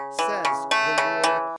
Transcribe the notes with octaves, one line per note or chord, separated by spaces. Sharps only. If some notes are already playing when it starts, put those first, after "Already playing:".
Already playing: C#3
E3
C#3
A3
C#3
E3